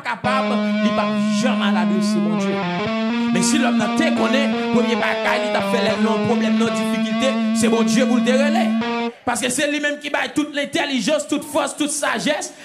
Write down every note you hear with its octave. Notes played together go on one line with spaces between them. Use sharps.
G#3
G3
F3
G#3
A3
A#3
A#3
A3
A#3
A3
G#3
A3
G#3
G3
G3
G#3
A3
A3
A#3